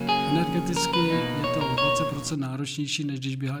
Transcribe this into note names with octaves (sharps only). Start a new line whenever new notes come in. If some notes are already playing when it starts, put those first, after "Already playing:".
Already playing: C#3 F#3 A#3 C#4
G#4
A#4
B4
B2 A#3 D#4
C#5
A#4
C#5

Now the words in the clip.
energeticky, je to o 20% náročnější, než když